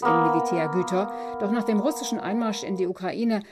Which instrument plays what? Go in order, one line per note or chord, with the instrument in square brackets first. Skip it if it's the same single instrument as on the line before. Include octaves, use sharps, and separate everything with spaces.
[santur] A#3 B3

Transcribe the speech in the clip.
in Militärgüter. Doch nach dem russischen Einmarsch in die Ukraine